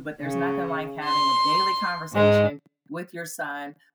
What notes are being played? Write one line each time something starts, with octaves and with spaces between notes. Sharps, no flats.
C#3
C6
G#2 G#3